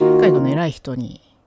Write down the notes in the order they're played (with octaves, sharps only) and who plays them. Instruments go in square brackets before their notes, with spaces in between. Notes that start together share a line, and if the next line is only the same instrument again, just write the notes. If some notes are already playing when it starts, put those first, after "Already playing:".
Already playing: [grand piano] D#3 A#3 F4 A#4 [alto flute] F#4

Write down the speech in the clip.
介護の偉い人に、